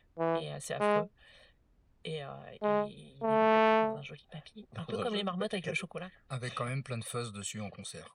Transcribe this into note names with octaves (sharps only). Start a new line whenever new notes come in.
E3
G#3
G#3
A3